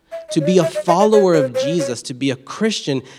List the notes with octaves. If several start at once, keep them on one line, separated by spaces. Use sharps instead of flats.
E5
D#5
C#5
D5
E5
D#5
D#5
D5
C#5
C#5
C5
C5
C#5
C#5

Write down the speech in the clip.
To be a follower of Jesus, to be a Christian,